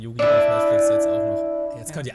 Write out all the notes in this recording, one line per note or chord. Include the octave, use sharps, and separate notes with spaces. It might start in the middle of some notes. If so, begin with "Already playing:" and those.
D4 E4